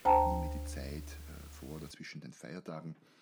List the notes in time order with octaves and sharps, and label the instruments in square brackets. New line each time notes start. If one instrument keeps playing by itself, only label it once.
[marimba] D2 C5 G5 A5 A#5